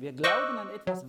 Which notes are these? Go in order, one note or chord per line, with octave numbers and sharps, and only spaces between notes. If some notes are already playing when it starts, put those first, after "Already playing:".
C5 D#5 C#6 D6 E6 F#6
F#3